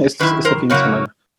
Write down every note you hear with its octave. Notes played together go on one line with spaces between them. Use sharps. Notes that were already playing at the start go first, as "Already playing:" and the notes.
F#2 D#3 E4 B4
A#4 C5
F#2 C#3 F#3 A#3 C#5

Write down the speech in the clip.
Este, este fin de semana.